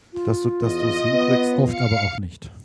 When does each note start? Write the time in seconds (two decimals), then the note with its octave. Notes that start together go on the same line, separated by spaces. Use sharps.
0.13 F4
0.60 E2 D#5
1.13 B3
1.65 F5 C#7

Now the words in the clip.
dass du dass du es hinkriegst. Oft aber auch nicht.